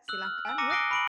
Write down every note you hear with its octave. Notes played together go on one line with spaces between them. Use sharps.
E6 F#6 F#7
F6
G#5 E6
A#5 D6 A#6 C#7 D#7
D#6 F#6 A#6 C7 D7 G7
B5 D7 F#7